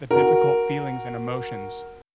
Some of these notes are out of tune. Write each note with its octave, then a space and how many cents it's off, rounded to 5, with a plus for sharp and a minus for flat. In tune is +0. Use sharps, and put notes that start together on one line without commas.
F#4 +0 A#4 +0